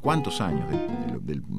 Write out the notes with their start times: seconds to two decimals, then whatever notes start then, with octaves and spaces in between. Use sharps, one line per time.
0.04 B3 G#4
0.47 E2 B3 G4
0.73 D#4 F4 D#5
0.88 A#3 B3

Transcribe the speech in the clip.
cuantos años, del-